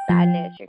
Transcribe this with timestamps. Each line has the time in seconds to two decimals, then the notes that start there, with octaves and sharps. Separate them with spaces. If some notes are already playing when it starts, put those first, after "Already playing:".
Already playing: G5
0.10 F3